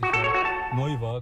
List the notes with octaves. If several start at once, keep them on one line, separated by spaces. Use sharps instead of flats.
F#4
A4
C#5
F#4
A5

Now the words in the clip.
ich ja neu war,